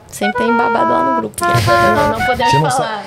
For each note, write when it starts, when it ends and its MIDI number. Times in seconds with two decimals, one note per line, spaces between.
0.23 0.30 78
0.35 0.46 71
0.48 0.76 70
0.78 1.20 64
1.41 1.58 65
1.67 1.94 65
1.95 2.11 62
2.19 2.33 78
2.42 2.59 82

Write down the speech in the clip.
Sempre tem babado lá no grupo, gente. Não, não podemos não, falar.